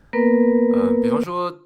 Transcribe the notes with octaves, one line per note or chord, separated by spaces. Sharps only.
A#3 B3 A#4 B4